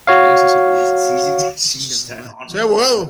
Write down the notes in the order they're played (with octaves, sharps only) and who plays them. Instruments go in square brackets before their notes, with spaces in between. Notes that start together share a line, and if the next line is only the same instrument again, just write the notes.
[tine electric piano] F#4 C#5 F5